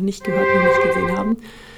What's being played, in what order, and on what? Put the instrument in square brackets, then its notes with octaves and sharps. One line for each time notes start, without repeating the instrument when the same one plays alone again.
[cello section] G4 C5